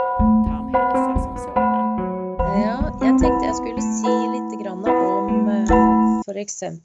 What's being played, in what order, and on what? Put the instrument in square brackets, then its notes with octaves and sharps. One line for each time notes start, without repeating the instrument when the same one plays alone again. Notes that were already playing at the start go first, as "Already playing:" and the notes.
Already playing: [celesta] C5 F#5 B5
[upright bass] A3
C4
[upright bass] B3 [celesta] C5 F#5 B5
[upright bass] C4
C4
B3
[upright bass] A3 [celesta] C5 F#5 B5
[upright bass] F#3
[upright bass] E3 [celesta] C5 F#5 B5
[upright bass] B3
B3
C4
[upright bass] C4 [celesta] E4 B4 F#5 B5
[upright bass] B3
A3
[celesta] E4 B4 F#5 B5
[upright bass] B3 [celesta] E4 B4 F#5 B5
[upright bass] A3
[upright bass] A3 [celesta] E4 B4 F#5 B5